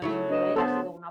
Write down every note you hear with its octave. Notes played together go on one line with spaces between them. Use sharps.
C#3 F#3 A3 D#4 E4
D4 B4 D#5 E7
B3 A4 C5 A5